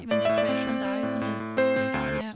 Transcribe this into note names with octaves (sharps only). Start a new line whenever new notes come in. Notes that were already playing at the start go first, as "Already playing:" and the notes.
A2 D5
A2 E5
D5
C4
C4
C4
A2
A2
A2
C4 C5
C4
D2